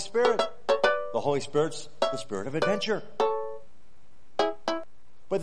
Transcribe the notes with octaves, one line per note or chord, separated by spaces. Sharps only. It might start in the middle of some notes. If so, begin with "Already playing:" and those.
A4 C#5
C#5 E5
A4 C#5
B4 D5
C#5 E5
B4 D5
A4 C#5
E4 G#4
E4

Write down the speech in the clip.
Spirit. The Holy Spirit's the spirit of adventure. But